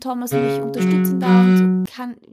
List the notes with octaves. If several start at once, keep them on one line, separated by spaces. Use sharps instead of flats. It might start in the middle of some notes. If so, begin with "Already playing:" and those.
C#3
F#3
F#3